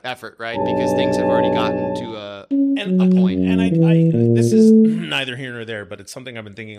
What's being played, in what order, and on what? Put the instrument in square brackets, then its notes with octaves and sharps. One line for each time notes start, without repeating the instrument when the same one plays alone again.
[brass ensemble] B1 G2 C#5 G#5 A5
[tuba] C#4
F#3
F#2
E3
A#2
A3